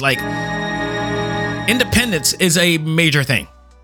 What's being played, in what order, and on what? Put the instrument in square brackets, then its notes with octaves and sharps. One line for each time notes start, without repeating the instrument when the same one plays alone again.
[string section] A#1 E3 G#3 D4 G#5 A#6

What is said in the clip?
Like independence is a major thing.